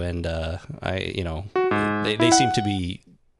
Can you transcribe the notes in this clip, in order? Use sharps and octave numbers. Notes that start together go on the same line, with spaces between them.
F#4
G#2
E4
F#5